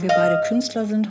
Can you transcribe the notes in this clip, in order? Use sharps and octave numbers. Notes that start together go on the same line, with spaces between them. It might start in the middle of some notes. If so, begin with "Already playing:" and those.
Already playing: G#2 F3
D#5 F5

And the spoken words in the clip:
wir beide Künstler sind,